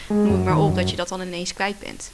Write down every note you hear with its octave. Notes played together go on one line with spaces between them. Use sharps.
G#3
F#2
D#3
F#2